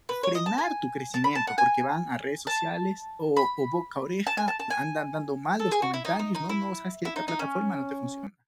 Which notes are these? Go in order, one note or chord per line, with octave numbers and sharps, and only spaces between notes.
B4
C#5
D#5
A5
G#5
A5
B5
A5
F#5
G#5
A5
B5
A5
G#5
A5
A5
G#5
A4
G#4
F#4
E4
D#4
D#4
D#4
E4
E4
D#4
D#4
C#4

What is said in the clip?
frenar tu crecimiento porque van a redes sociales o, o, boca oreja, andan dando mal los comentarios, no, no, sabes que esta plataforma no te funciona